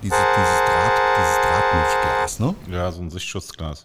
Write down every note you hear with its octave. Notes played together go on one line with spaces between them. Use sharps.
G#4 A#4 C5 F#5 A5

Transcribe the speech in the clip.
Dieses, dieses Draht, dieses Drahtmilchglas, ne? Ja, so ein Sichtschutzglas.